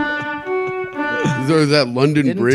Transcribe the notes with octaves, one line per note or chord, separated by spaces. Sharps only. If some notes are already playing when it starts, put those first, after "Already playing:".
Already playing: D4
F#4
D4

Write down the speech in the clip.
is there that London Didn't Bridge?